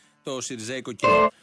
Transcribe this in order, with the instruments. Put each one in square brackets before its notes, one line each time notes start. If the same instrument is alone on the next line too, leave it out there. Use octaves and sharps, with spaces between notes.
[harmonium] A3 D5 [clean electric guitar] C5